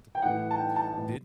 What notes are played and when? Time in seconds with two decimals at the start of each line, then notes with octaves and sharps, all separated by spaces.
0.15 G5
0.22 A2 E3 F#5
0.51 A5
0.57 G5
0.76 A5
0.93 A2 E3